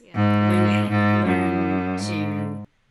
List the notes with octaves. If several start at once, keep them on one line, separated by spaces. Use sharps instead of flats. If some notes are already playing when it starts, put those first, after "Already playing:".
G#2
G#2
F#2
G#2